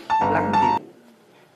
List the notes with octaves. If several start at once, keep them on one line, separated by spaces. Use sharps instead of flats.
A5
G1 A#5
A5
A#5